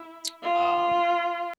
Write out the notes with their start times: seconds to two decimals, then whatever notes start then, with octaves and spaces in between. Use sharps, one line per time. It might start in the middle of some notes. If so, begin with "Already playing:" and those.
Already playing: E4
0.43 F4